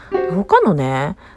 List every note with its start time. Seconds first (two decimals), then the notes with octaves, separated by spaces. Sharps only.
0.12 G4
0.14 F#4
0.17 C5